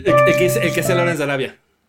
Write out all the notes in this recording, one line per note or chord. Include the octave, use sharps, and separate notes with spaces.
C3 D5
G3
C3
G3
C3 E5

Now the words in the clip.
el, el que, hizo- el que hacía Lawrence de Arabia.